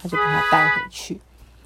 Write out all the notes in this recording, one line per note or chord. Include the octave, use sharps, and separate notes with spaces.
G#4 B4 B5 D#6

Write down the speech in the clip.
他就把它带回去。